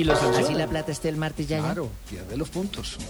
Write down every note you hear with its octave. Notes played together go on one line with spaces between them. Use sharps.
F#3 D#4 A#4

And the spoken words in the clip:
Y los Así la plata esté el martes ya. ya? Claro, pierde los puntos.